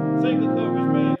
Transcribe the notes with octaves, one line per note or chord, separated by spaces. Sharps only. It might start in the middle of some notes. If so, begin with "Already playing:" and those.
Already playing: C3 D#3 G3 A#3
A#2 F3 C4
D#3